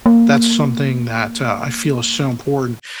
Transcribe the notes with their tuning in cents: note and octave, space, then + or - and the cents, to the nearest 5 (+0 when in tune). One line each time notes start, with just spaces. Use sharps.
A#3 -10